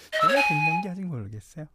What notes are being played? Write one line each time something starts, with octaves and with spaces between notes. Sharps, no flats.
D#5
E6
C#5
G#5